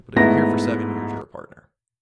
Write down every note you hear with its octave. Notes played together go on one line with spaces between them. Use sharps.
G#2 A3 B3 E4 A#6